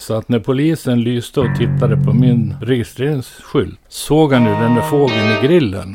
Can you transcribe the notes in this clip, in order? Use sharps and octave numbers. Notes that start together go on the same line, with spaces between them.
F#1 F#2
D#3 D#5 A#5
A3 D#4 G4 C#5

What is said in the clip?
Så att när polisen lyste och tittade på min registreringsskylt såg han ju den där fågeln i grillen.